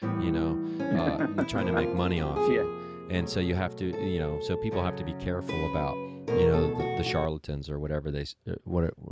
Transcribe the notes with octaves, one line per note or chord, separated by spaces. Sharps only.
A2 E3 G3 B3
C#4
D4
D#4
E4
F2 C3 F3 A#3 E4
F4
F4
G4
G#4
B2 F#3 A3
A4
F#2 C#3 F#3
B4
E2 B2 F#3 A3 A#4
A4
F#4
F#4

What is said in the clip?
you know uh, trying to make money off you. Yeah and so you have to you know so people have to be careful about you know the, the charlatans or whatever they uh, what